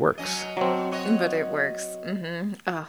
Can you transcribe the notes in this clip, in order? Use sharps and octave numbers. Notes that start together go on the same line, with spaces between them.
F#3 C#4 D#5
B2 F#3 C4
F#4 C#5 D#5